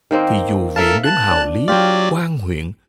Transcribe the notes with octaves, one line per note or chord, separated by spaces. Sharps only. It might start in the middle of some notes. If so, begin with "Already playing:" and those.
D#3 A#3 C4
A4 A#4 E5 F5 A5
A5 F#6
D4
F#3 F4 G4 D5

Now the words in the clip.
thì dù viện đến hào lý quan huyện